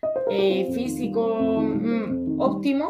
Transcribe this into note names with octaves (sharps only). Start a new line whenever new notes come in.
D#5
C5
A#4
G4
C4 F4
F2
D#3
G3
C4
F2
D#3
G3
C4
F2
D#3
G3